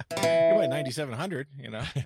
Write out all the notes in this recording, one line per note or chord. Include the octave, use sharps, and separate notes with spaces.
E3
G3
E3